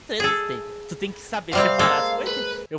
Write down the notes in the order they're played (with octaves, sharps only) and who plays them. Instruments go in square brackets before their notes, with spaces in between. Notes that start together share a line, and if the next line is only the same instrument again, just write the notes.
[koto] G#4 A4
[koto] C3 G3 C4 [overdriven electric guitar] F5
[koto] G#3 A#3 A4
[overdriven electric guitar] B4